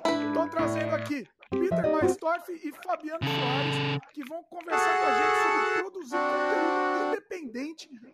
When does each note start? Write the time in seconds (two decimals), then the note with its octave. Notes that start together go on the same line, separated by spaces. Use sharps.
0.05 D4 E4 B4
0.59 A2 D5
1.52 C4 G4
1.71 F3 D#5 E5
1.84 D#4 G4 D5 D#5
2.01 C4 F4 F#4 A4 C5
3.22 C#3 A4
4.71 F#4 G#4 A4 F#5 A5
6.12 C4 D4 F#4